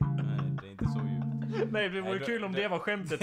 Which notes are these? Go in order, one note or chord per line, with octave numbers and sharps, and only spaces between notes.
C#3 E3 G3
C#3 A3 A#3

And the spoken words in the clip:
Nej, det är inte så djupt. Nej, det vore Nej, då- kul om det- det var skämtet.